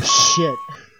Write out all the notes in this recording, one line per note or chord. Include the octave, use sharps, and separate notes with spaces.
C#6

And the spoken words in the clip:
shit.